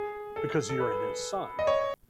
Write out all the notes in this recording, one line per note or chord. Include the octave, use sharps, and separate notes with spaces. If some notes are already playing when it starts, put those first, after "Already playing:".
Already playing: G#4
A4
A4
B4
D#5
C#5